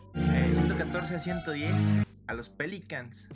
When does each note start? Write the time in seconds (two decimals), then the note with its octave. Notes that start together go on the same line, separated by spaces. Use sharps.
0.12 D#2 D3 F3 A#3 F5 G5
0.49 F#5 G#5
0.86 F5 G5
1.22 E5 F#5
1.59 G#2 D#3 G#3 E5 F#5